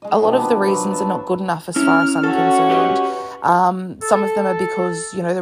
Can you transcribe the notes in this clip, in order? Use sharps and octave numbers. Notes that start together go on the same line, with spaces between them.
G#3 D#5
B2 D#3 F3 D4
B3 B4
F3 F#3 B3
E5 A5
C#4 E4 F6
C#4 F#4 A4
G4 B4 D#5
A4